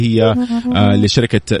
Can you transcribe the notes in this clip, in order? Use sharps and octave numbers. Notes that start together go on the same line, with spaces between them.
A#4
B3
A#3
B3
B3